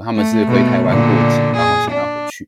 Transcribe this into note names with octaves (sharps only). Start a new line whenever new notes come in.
A3
B2 A3
A#2 D3
G#4
D4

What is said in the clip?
他们是回台湾过节，然后想要回去。